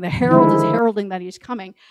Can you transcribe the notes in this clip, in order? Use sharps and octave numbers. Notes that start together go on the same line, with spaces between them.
D3 D#3 F3 G#3 E4